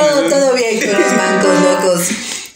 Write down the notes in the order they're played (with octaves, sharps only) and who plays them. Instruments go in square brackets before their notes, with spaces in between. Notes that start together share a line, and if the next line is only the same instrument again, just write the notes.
[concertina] G4 B4 D#5
[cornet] D4 [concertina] C5